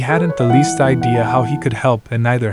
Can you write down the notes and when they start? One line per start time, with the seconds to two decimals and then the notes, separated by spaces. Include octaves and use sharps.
0.08 A4
0.19 B4
0.29 C#5
0.40 E5
0.50 E3 F#5
0.67 E3
0.84 E2
1.02 E2 F#5
1.14 A5
1.18 E3
1.28 F#5
1.36 E3 A5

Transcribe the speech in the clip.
hadn't the least idea how he could help, and neither